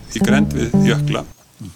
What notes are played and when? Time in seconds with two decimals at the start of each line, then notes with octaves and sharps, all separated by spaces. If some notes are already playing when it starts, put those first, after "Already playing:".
0.21 G3
0.29 D2 G#3
0.74 D3 G3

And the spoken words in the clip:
í grend við jökla